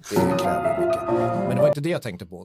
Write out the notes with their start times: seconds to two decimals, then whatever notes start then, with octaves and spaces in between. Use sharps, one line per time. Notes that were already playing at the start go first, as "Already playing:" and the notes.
0.16 F#2
0.31 D#6
0.44 F5
0.65 E5
0.77 F4
0.90 D#6
1.08 A#1
1.21 F5
1.35 G3
1.46 G3
1.59 D5